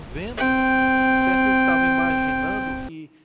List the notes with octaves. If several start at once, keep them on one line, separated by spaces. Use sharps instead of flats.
C4 G5